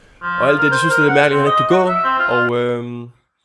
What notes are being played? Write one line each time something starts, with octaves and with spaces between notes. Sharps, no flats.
F3
F4
A#4
C5
A#4
F#5
C4
D#5
F#4
E5
C4
F4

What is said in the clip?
og alt det, de synes, det er lidt mærkeligt, at han ikke kan gå. Og, øh,